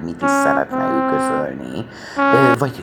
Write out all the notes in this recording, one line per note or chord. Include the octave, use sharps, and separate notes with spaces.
C#4
C4
C#4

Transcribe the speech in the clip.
mit is szeretne ő közölni, vagy